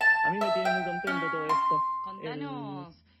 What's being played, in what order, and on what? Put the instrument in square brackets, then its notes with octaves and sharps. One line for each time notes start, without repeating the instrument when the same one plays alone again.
[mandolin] A5
E5
G5
C#4
C6